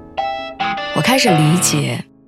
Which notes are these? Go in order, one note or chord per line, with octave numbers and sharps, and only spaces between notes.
E5 G5
E3 G#3 G5 D#6
D4 D5
D2 A2 B4 D#5 F#5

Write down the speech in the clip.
我开始理解